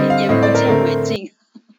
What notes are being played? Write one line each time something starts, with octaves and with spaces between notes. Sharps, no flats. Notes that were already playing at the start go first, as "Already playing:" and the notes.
Already playing: D3 G3 C4 D#5
F5
A2 A3 C4 D#5
D5
A#4
D3 A3 C4 A#4